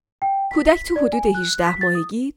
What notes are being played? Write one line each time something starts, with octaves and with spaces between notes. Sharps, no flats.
G5
B6
B6
D5
G#5
F#6
B6
A6
D#6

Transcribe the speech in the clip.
کودک تو حدود 18 ماهگی